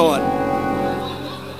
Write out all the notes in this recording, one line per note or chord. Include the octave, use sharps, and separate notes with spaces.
F#1 D3 F#4 G#4 B4 C#5 G5